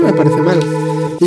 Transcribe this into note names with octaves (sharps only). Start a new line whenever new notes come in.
D#3 A4 B4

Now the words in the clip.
me parece mal. Y